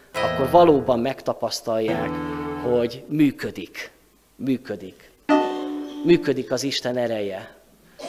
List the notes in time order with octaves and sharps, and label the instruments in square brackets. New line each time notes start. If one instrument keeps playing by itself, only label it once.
[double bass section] E2 E3 A#3 [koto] A2 E4 D#5 [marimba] C5
[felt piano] E2 [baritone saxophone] D3 [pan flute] A4
[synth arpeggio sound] D4 [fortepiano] F#4 D#5 A5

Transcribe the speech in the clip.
akkor valóban megtapasztalják, hogy működik. Működik. Működik az Isten ereje.